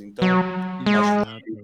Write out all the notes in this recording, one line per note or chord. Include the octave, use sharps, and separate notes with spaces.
F#3
G#3